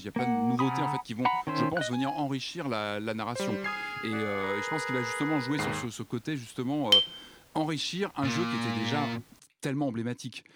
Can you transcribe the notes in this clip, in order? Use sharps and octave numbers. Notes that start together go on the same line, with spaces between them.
A#3 F#5
F#5 G#5 A#5 B5 D#6
F#5 A#5 B5
D#3 C#4 C5 E5
D#5 F#6
G#5
G3 C5
G#4 G#5 D#6 F6 G#6 C7
D5 F#5
A#4 B4
D#2 G#2 C7
G7
A#2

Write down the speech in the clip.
Il y a plein de nouveautés Mhm. en fait qui vont, je pense, venir enrichir la, la narration. Et, euh, et je pense qu'il va justement jouer sur ce, ce côté justement enrichir un jeu qui était déjà tellement emblématique.